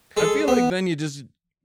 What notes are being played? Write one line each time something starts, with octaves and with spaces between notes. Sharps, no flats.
G#3 A4
B3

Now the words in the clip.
I feel like then you just